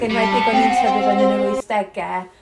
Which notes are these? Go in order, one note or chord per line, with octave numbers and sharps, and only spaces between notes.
G3
A5
B3
C4 G5
F#5
G5
F#5
C5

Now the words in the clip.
ac enwedig o'n i'n tyfu fyny yn yr 80au,